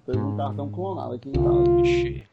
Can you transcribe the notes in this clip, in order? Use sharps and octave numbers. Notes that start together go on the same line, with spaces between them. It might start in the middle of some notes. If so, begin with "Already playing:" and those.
G#2
C2 D3 F4